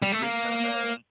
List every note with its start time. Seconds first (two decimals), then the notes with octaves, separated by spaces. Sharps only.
0.02 G3
0.12 A3
0.22 A#3